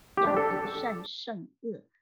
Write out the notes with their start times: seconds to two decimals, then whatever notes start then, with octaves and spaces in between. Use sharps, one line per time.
0.17 G4
0.27 D4
0.37 A4